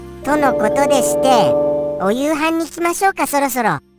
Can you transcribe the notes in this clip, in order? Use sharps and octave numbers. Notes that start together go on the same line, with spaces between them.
E2 D3 D5